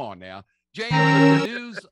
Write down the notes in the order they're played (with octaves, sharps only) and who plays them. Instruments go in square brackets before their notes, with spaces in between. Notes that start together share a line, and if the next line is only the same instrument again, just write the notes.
[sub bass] D#3 [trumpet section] C4 A#5 [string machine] C#4 A#4 E6